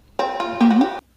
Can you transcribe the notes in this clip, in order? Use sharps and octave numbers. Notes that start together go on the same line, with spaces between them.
C4
F4
G4
F#4
G4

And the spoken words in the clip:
Mhm,